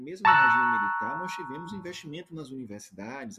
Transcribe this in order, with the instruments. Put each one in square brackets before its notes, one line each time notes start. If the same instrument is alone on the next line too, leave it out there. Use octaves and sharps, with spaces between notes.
[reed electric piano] A5 A#5 C#6 E6 F#6